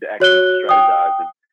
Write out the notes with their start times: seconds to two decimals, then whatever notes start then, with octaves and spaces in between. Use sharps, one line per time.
0.20 F#4 C#5 F#6 G7
0.69 G5 D#6